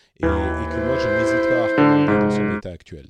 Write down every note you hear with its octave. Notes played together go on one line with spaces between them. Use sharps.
D#2 E3
E4 C5
D3
F1 G#2